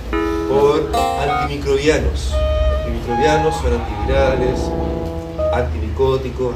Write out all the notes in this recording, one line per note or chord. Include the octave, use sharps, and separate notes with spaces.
E4 G#4 E6
A#3 C4
F#5 D#6 F6
D#5
G#5
A#1 E3
D#5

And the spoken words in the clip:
por antimicrobianos. Antimicrobianos son antivirales, antimicóticos,